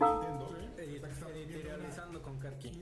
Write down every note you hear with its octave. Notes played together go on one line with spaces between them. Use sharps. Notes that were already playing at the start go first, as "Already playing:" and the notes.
D#4 A4 F5 A#5 D#6 E6